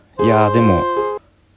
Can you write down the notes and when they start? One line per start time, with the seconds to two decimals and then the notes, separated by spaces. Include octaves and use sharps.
0.19 G#4 C5
0.58 F4
0.97 G#4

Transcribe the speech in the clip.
いやでも、